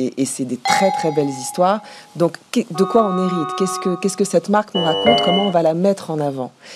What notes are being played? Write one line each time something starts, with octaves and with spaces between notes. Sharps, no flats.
G5 G#5
F#4 D#6
G2 F#7
C#3 D5 F5 C7